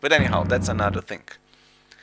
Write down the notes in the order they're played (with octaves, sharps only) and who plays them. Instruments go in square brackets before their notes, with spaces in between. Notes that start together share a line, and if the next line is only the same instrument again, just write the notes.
[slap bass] A#1 F#2 E3 G#3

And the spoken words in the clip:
But anyhow, that's another thing.